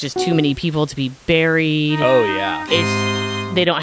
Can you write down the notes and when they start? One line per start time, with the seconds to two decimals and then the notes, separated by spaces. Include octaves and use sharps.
0.16 F#4
1.89 D#4
2.67 G#2 C3 C6 D#6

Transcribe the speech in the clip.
just too many people to be buried. Oh yeah. It's they don't